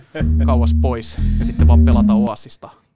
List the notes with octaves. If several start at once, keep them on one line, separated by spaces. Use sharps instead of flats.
D#2
E1
A#3
D#2
G#3